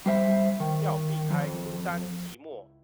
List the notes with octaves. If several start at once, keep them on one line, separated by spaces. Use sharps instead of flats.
G3 C5 E5
D#3
F2